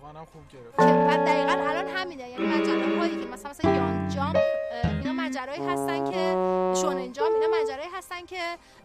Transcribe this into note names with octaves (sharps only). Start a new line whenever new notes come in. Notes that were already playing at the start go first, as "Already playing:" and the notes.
F3 B3 C#4 A4 D5 A5
G3 G#3 E4 C#5
F#2 D3 E4 G4
C#5 D#5
E2 D#3 G#3
C4
C#3
F#3
A4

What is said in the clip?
واقعا خوب گرفت. که بعد دقیقا الان همینه. یعنی مجله هایی که مثلا مثلا یانگ جامپ اینا مجله هستن که شونن جامپ اینا مجله هستن که